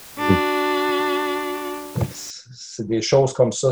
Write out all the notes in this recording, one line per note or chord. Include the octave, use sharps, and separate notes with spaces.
D4 F#4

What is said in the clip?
Mm c'est des choses comme ça.